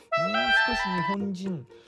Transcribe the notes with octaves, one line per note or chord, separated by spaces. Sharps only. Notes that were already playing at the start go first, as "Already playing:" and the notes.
E5
G5
A5
B5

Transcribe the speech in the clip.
もう少し日本人